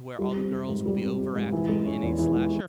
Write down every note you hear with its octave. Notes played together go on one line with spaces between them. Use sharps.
G3
C4
G4
G#2
G3
C4
G4
G#2
E3
G#3
C#4
E2
E3
G#3